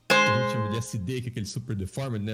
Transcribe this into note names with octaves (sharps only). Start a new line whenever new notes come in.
G#3 C5